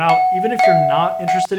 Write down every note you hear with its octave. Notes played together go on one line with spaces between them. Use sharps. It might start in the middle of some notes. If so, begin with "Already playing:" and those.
F#5
F#5
E5
F#5